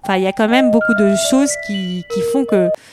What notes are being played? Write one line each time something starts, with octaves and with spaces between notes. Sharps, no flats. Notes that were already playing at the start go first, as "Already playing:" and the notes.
G5
D#5
F6
E5
D5
B6
F#7
A#4
D#5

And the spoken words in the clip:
Enfin, il y a quand même beaucoup de choses qui, qui font que,